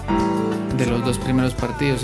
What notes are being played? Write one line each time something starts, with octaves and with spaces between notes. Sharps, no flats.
A2 E3 G3 A#5